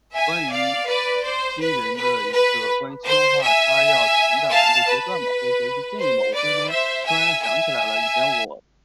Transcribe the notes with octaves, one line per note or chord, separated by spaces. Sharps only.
E5 G#5
D5 F5
B4 D5
C5
B4
B4
B4
C5
E5 G#5
F5 A5
B4
C5
B4 D5
C5 E5
E5 G#5
E5 G#5